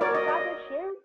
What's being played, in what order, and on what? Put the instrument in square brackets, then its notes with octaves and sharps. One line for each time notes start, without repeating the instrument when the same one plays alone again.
[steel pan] F#4 A#4 C#5 D5
D#5
D#5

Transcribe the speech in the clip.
a cidade é cheia,